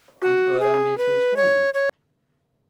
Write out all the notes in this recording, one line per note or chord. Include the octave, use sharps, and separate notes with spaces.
F#4
G#4
B4
C#5
C#5